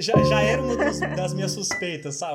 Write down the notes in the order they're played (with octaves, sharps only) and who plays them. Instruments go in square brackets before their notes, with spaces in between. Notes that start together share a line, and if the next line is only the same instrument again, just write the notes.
[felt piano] D2 C5
B6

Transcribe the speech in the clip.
Já, já era uma dos- das minhas suspeitas, sabe?